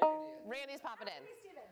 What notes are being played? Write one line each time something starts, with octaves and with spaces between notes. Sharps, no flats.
D#4